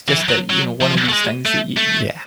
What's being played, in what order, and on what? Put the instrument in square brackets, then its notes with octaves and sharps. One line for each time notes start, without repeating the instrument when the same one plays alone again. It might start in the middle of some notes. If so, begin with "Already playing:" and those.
[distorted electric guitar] E3
F#3
F#3
F3
A3
G#3
A3
A3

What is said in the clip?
Just that you know, one of these things that you you, Yeah.